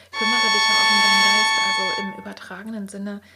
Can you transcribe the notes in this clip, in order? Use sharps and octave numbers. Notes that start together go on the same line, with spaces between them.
A5 C#6